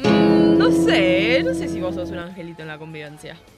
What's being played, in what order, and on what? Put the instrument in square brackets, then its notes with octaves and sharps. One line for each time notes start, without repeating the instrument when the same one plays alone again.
[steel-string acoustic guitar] F2 C#3 E3 G#3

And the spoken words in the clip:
Mm, no sé, no sé si vos sos un angelito en la convivencia.